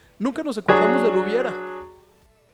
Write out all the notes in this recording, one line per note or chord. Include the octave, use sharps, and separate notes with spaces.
F#3 D4 F#4 G#4